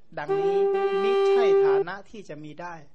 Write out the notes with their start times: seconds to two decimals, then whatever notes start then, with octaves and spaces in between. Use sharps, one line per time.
0.29 G4
0.74 G4